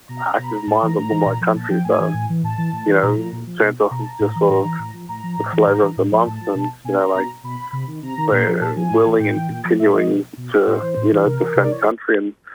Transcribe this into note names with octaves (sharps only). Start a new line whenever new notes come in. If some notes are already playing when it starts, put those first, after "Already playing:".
B2 A#5
B2 B5
A#5
A2 A5
E3 A#5
A2 A#5
E3
A#2
F3
A#2 A5
F3 G5
A2 G#5
E3
A2
E3
A2 A5
E3
A2
E3
A#2 A#5
F3 A#5
A#2
F3
B2
B2 A#5
A5
A#5
A2
E3
A2 A#5
E3
A2
F3
A2 A#5
F3
A2
E3
A2
E3
A2
F3
A2 A5
F3
B2
B2 G#5
A#5
B2
B2 B5
C3
D#3
C3 A#5
D#3
A#2
F3
A#2 A5
F3 G#5
A2
E3
A2 G5
E3
A#2
F3
A#2 E5
F3 D#5
B2
B2
A2 C5
E3
A2
E3
C3 A#4
E3
C3 D5
E3 C#5